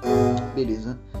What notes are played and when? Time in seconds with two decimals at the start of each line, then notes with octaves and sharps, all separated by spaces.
0.03 B2
0.06 G#3
0.09 G#2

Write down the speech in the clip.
Beleza?